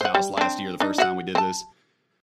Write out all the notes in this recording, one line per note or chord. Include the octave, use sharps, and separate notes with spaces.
C5 F#5
G3
C4 D4
D4 D#4
F#4 F5 F#5
C4 A5